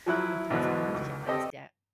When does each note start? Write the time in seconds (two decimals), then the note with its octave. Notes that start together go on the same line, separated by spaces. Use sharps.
0.06 F3 F#3 E4 F#6
0.50 G#2 B2 D3 E3 F#3
0.94 C#2
1.27 C4 G4 A4 D#5